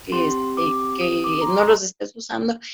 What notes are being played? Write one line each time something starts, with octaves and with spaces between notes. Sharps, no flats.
C4 G4 C6
D6
D#6
D6
A#5
C6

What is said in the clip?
que, este, que no los estés usando